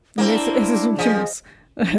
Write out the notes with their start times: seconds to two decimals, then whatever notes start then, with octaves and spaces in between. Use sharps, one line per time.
0.18 A#3 C4 D4 E4
0.99 F3 G#4 D#5